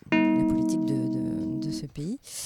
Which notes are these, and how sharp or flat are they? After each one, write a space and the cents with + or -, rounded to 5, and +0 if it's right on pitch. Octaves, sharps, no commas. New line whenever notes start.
G3 +10 B3 -35 D#4 +35